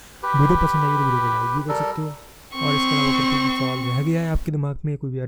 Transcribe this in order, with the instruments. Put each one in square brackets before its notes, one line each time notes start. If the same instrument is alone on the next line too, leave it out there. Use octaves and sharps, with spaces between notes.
[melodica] G4 B4
G3 A4 A#4
[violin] C4 C#6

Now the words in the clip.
वीडियो पसंद आई तो वीडियो को लाइक भी कर सकते हो। और इसके अलावा अगर कोई भी सवाल रह गया है आपके दिमाग में, कोई भी